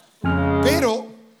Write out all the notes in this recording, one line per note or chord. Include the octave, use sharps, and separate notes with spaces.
F2 C#3 G#3 G#5 F6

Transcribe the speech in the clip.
Pero